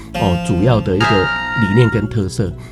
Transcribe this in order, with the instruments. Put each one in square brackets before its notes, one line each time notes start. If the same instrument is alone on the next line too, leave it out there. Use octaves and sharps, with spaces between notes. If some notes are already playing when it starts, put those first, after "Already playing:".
[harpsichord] F3
[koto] G#4 C5 E5 [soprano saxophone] A#5 [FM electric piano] F6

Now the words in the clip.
哦主要的一个理念跟特色